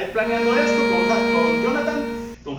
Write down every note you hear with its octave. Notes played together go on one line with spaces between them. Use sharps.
G#3 A#3 A#4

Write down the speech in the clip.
ir planeando esto con, con Jonathan. Con